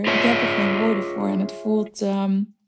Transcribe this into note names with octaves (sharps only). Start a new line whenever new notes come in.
F4 G#4 C#5 E5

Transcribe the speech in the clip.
Ik heb er geen woorden voor. En het voelt, ehm,